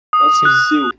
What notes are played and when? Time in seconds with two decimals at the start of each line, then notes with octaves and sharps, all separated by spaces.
0.13 D#6
0.45 F#6